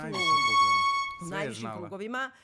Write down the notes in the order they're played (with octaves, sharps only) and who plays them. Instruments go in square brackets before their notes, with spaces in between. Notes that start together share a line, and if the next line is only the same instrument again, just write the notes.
[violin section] C#6